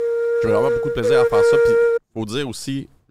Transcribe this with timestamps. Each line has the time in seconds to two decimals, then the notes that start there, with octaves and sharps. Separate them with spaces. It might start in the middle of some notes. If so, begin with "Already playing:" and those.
Already playing: A#4
1.03 B4
1.08 A#4
1.31 A#4